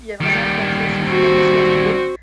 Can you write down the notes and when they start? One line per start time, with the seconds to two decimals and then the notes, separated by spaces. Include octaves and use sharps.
0.21 D#3 G3
1.08 C4 F#4